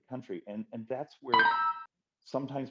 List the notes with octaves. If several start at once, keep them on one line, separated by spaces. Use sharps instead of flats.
B5
G6
A#5
E6